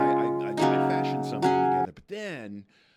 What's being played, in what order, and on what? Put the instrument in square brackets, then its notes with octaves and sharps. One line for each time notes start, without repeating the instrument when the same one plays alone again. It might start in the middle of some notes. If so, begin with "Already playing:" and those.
Already playing: [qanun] C#3 G#3 C#4 F4
C#3 F#3 A#3 D#4
F#3 C#4 G#4